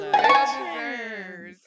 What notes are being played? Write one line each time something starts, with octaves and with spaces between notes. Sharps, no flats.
G#5
F#5
A5
C#6
G#5